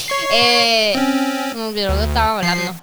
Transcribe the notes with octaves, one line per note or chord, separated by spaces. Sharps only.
C#5 C#6 C7
C4 C#4
D2
F3 C7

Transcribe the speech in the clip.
Eh, se me olvidó lo que estaba hablando.